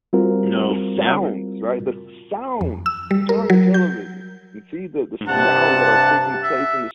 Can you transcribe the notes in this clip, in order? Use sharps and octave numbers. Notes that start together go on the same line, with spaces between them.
G3 C4 F4 F#4 A#4
F2
E6
G3
A#4
F#3
G6
G2 C3 F#5 A5
E5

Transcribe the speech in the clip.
No. The sounds, never. right? The sounds. Turn on your television and see the, the mm-hmm. sounds that are taking place in the